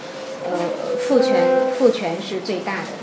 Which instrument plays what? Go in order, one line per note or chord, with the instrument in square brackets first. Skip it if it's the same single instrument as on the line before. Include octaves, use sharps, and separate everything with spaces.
[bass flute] D#4
B4
[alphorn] C4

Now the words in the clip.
呃父权父权是最大的。